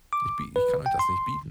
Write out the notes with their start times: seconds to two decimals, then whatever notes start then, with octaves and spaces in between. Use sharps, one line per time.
0.13 D6
0.56 B4
0.86 G5
0.99 C6